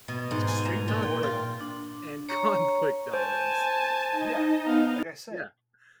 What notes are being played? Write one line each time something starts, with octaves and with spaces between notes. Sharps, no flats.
B2
G#2
G#5
A#5
A#2
G5
F4
D4
C#5 A#5 C#6
C5 G#5 A5
D#4 D#5
B3 F5